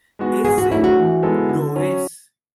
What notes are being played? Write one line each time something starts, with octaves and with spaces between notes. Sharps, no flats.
G#3 B3 F#4
G#2 G#4
F#4
F#3 A3 D4 E4
F#4
E3
G#3 B3 E4 A4
D3
F#3 C#4